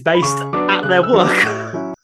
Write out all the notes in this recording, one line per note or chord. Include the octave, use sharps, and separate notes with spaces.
B5
C#3 C#6
F#3 B3 D4 D6
C#3 F#6
E6
F#3 B3 D4
D6
A2 C#6
F#3 C#4 E4